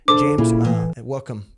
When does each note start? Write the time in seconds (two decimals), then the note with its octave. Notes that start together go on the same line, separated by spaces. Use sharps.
0.08 E2 D4 A4 C5 D6
0.38 A#2 C#3 E4
0.65 A2 E3